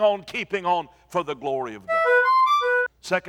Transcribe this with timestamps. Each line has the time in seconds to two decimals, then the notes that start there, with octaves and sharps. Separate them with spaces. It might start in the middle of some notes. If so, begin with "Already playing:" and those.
1.89 E5
2.05 B4
2.24 C6
2.46 D6
2.62 B4